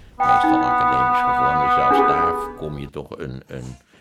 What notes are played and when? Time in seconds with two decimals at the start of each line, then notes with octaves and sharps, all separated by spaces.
0.20 B3 G5
0.44 D#4
1.90 D4 G#4